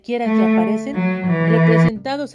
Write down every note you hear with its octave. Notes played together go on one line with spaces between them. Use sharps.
A3
F#3
E3